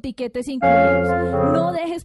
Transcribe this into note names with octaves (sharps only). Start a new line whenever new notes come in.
F2 C#4 F5
F4
C#3 C4